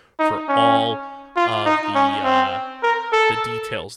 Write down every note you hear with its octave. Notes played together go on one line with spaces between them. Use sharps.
D#4
C#4
F4
D#4
C#4
C4
A#4
A4